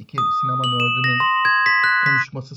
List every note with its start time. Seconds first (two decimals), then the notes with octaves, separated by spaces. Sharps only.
0.18 D#6
0.64 F#7
0.80 E7
1.04 A#6
1.20 C6
1.45 G#6
1.66 B6
1.84 F#6
2.06 B6